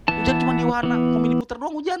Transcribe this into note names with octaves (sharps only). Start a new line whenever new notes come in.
E3 B3 A5
E3 B3